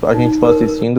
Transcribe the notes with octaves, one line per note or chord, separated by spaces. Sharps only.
D#4
A#4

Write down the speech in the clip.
a gente for assistindo